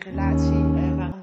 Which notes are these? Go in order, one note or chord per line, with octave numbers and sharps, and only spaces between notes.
D#2 C#4